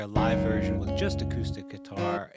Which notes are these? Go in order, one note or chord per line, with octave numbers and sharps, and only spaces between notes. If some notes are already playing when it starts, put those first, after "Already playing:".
F#1 C#2 D#3 F#3
C#4
G2 F3